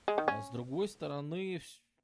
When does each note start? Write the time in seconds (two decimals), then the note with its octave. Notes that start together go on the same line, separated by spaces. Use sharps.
0.08 G#3
0.18 D#3
0.28 C#4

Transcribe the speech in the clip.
А с другой стороны,